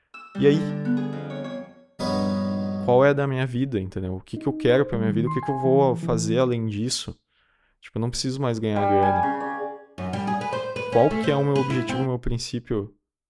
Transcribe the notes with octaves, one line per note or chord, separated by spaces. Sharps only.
E6
G3
D3
D4
B3
G#4
F2
C#5
C#5
A#1 G2 B3 D#4 B4 C#5
D#4
C5
G3
D#3
C6
G#5
E3
E3
G3
G#5
C#3
D5
F#2
G3
G#4
B4
C5
B4
C#4
A3
C5
B4
E4
C4